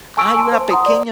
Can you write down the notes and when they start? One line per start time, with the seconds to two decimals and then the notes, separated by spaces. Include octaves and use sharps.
0.17 G#5 A5 C#6 E6 D7
0.36 G#5 A5 C6
0.52 C5
0.71 F#5 A#5 C6 D#6
0.86 D5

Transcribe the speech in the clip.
hay una pequeña